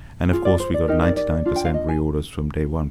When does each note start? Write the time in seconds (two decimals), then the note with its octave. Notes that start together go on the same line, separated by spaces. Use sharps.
0.31 F4 G#4
0.45 D5
0.60 C5
0.74 D5
0.88 D#4 G4 A#4 D#5
1.03 D5
1.17 D5
1.45 D4 F4
1.56 G5
1.65 F5
1.74 D#5
1.89 G#5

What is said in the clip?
And of course, we got 99% reorders from day one.